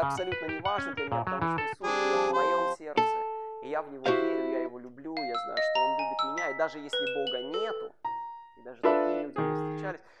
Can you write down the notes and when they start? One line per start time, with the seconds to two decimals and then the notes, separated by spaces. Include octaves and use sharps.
0.02 C#3
0.17 F#5
0.32 B4
0.49 G4
0.65 F#5
0.78 C#4
0.97 A#4
1.12 A#2
1.27 F#3
1.42 E3
1.58 A4
1.84 G3 C4 D4 G#4
2.12 F3
2.33 C5
2.97 A4
4.06 E4 F#4 G4 C5 F5
5.17 F5
5.35 E6
5.57 D#5
5.75 A#5
5.99 G#5
6.19 E6
6.38 B6
6.93 B4
7.07 E7
7.27 F#7
7.54 A4
8.05 A#5
8.83 D4 F4 A4 B4 E5
9.36 D#3 G#4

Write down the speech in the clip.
абсолютно не важно для меня, потому что Иисус живет в моем сердце, и я в Него верю, я Его люблю, я знаю, что Он любит меня, и даже если Бога нету, и даже такие люди мне встречались,